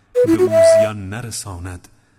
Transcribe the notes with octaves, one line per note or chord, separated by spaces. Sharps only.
B4
E4
F#4
E5